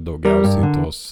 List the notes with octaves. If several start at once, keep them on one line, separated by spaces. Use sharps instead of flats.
G3 A#4
G2
D3